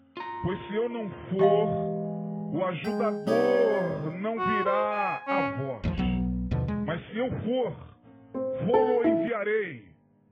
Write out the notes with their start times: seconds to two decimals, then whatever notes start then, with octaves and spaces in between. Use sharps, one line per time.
0.17 F4 A#5
1.39 E3 G#3 G4 D#5 F5
2.85 G#3 G5
3.27 C3 G3 D#4 G4 C#5
4.38 F#4
4.65 C5
4.91 G#5
5.27 C#4
5.84 A1 D#2 G#2 F3
5.98 B1 F#3 B3
6.51 D#2 B2 D3 F3
6.68 G#3
8.34 C4
8.74 A4
9.04 E4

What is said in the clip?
pois se eu não for, o ajudador não virá a vós. Mas se eu for, vou-lo enviarei.